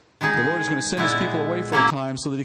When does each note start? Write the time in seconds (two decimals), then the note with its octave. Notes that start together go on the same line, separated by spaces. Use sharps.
0.21 D#3 G#3 D#4 G#4
0.97 A#2 G#3 B3 E4
1.72 F#3 A#3 C#4 E4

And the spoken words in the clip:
The Lord is going to send his people away for a time so that he